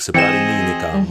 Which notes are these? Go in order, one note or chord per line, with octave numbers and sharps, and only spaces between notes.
E3 C4 G#4 D#5 G5 C#7 E7